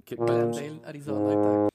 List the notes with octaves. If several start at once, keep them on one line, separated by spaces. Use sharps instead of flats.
A#2
G#2